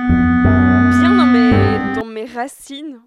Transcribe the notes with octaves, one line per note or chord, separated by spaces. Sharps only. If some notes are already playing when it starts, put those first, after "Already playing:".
Already playing: B3
F2
F#2
G2 C4